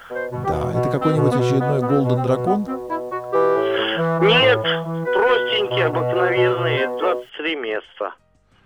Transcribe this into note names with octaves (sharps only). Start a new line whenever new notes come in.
B2
C5
B2
G4
B2
B2
B2
C4
B2
B3
B2
B2 B3
B2 B3
C4
B2
C4
B2
B2 B3
B2 C4
B2 E4
B2 F#4
E3 G4
A2
A2
E3
E3
A2
E3
E3
B2 B4
B2
B2
B2
B2
B2
B2
B2
B2 C5
B2 A4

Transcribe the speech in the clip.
Да, это какой-нибудь очередной Golden дракон? Нет, простенький, обыкновенный, 23 места.